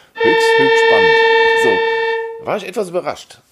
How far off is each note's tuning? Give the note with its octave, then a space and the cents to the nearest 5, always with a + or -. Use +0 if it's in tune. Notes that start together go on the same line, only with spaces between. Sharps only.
A#4 -40 A5 +25